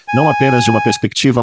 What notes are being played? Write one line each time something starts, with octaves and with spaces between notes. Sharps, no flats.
G#5